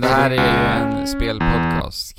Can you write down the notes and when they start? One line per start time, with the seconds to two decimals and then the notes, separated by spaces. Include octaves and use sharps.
0.03 C3
0.37 C#2
0.76 C#4
1.40 E2